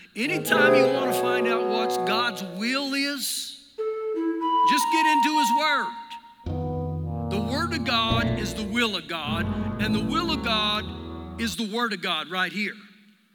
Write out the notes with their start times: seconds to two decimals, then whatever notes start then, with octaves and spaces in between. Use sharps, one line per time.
0.23 G#2 D#3
0.46 C3 A3 B3 G#4
0.89 B2 F#3
3.78 A4
4.15 E4
4.41 B5
4.80 A#5
6.46 F2 D#3 B3
7.06 A#2
8.10 B1 F2 A#2 A3
9.22 G1 F#2 B2 G#3 A3
9.75 A1
10.23 D2 F#3
10.71 E2 F#3